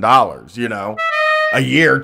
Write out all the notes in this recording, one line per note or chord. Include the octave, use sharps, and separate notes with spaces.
E5
D#5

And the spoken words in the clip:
dollars, you know, a year.